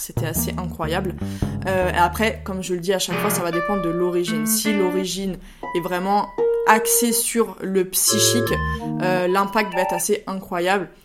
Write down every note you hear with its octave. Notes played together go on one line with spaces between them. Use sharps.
A#2 D3
D#2 E3 F#3 A#3
D2
G2
G#1 G2 C#3 G#3
D#2
C2 F3 F#3 G#4 D5
D5
A3
D4
B5
A#4
A2 F4 G4 A4 C#5 G#6
D2 D#3 C6 A6
D#3 A#3 D#4
B5
D5 G5 A5 A#5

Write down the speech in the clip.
C'était assez incroyable. Euh, après, comme je le dis à chaque fois, ça va dépendre de l'origine. Si l'origine est vraiment axée sur le psychique, l'impact va être assez incroyable.